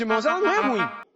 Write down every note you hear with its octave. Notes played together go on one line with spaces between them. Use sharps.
A#3
A#3
A#3
G3
G#3
A#3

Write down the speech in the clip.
irmãos, ela não é ruim.